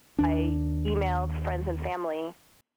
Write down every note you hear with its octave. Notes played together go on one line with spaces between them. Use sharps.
D#2 D4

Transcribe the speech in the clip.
I emailed friends and family